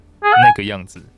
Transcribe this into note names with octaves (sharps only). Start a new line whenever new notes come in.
G#4
F#5
G#5